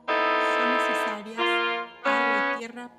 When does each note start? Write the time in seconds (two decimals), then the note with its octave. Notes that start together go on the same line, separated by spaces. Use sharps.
0.08 B3 C4 D#4 E4 A4
1.38 A#3 F4
2.04 B3 C#4